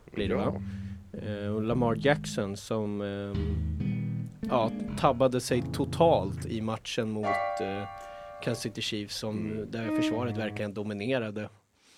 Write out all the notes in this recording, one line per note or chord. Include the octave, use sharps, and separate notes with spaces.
F2 G#2 G3
G2 G#3
G1 D#3 G#3
D#2 G#2
A#2 D#3 G3 B3
A3
G#3 A#3 D4
F1
F2 A#2 C#3 E3
D5 F5 G5 C#6 B6
D#4
G#2